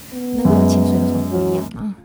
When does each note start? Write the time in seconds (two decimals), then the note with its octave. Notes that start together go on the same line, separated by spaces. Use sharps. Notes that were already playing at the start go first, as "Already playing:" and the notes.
0.13 B3
0.45 F#2 G#3
1.31 F#3